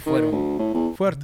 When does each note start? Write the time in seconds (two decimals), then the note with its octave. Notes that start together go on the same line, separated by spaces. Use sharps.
0.06 D#3
0.32 D2
0.59 A2
0.74 E2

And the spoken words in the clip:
fueron Fuertes.